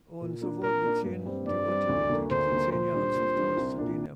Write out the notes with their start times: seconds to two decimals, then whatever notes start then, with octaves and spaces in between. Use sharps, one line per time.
0.21 A#2
0.41 A#3 D4
0.63 A#2 A#4
0.84 A#3 D4
1.05 G2
1.25 G3 C4
1.47 G2 D5
1.68 G3 C4
1.89 D2
2.09 D3 A#3
2.31 D2 C5
2.52 D3 A#3
2.73 A#2 C5
2.94 G3 D4
3.15 A#2
3.36 G3 D4
3.57 C2
3.78 A#2 A#3 D4